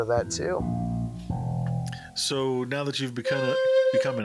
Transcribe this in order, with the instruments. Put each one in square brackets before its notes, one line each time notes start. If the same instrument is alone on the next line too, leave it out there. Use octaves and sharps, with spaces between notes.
[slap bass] E2
A#1
E1
[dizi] C5